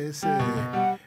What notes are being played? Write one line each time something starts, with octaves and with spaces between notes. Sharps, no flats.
G3 G5
B2
B2
G3 F#5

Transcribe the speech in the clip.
es eh,